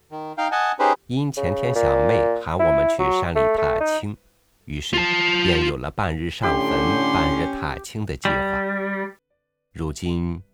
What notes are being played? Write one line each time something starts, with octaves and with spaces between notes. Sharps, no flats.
D#3
D#4 F5 G5
D#5 F#5 G#5 A5
C#4 D#4 G4 G#4 B4 C5
C#3
A#2
E4
F#3
A3
A3
D#4
F4 A5
A2 D3 C#4 G4 C6
G3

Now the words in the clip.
因前天小妹喊我们去山里踏青，于是便有了半日上坟、半日踏青的计划。如今